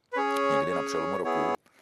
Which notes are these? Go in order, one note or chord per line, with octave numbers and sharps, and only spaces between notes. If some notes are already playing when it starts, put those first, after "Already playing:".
B4
C#4 G#4 C#5
C#4 G#4
B3 E4 G#4 C#5